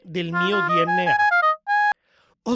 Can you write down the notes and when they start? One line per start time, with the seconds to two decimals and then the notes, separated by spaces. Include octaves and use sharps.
0.34 F4
0.52 F4
0.69 D#5
0.88 G#5
1.06 G#5
1.18 G#5
1.31 F5
1.42 D#5
1.68 G#5